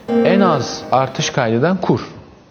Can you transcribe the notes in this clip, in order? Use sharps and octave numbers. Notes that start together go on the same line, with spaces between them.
G#2 A#3 C4
D#3
G#2
D#3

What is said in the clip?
en az artış kaydeden kur.